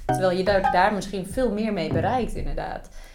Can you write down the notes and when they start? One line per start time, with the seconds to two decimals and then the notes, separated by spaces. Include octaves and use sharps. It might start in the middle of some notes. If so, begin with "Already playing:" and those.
0.09 C3 D#4 F#5 G6
0.64 G5 G#5 D#6 G6 A6
1.91 D#2 G#2 C3